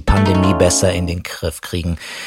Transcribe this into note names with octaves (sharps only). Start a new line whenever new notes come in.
A4
A3
D#4
C#4
F4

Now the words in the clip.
Pandemie besser in den Griff kriegen.